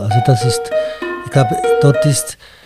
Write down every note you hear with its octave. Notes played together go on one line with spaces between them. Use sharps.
F#5
A#4
D#5
F4
F#5
A#4
D#5